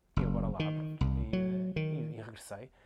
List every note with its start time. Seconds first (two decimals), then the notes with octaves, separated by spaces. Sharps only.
0.17 F#1
0.59 D#3
1.01 C2
1.33 F#3
1.76 D#3